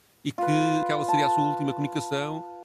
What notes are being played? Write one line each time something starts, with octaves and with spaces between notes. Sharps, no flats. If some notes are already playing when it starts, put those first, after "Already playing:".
F4 B4
A5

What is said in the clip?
e que aquela seria a sua última comunicação